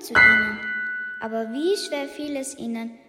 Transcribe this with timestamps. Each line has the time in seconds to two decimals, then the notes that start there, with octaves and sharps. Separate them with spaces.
0.15 F#6 B6 C7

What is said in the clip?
zu ihnen. Aber wie schwer fiel es ihnen,